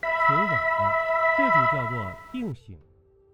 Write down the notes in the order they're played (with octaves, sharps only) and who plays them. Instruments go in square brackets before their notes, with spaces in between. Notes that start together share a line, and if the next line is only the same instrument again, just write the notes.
[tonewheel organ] E5 B5